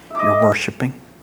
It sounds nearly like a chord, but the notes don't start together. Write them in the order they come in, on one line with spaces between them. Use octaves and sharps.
E5 D6 D#5